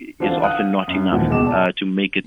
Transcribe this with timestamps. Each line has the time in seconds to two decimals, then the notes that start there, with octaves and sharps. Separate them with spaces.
0.20 D3 E3 C4 D4 F4
0.43 F5 F#5 D#6 F6 F#6
0.88 F#2
1.12 D#2 A#2 E3 F3 F#5
1.30 C#2 B2 D6 E7
1.46 D5 A5